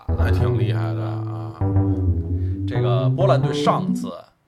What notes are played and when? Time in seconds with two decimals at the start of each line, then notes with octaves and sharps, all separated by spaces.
0.09 E2
0.19 E2
0.25 F#2
0.40 B2
0.55 A2
1.61 G2
1.76 G2
1.91 F#2
2.07 E2
2.29 F#2
2.51 G2
2.75 B2
2.97 C3
3.21 C3
3.43 D3
3.66 F#3
3.88 B3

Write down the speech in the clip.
那挺厉害的啊。这个波兰队上次